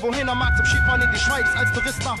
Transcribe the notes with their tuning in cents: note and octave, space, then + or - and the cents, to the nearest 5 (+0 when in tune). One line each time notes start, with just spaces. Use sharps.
F#5 -5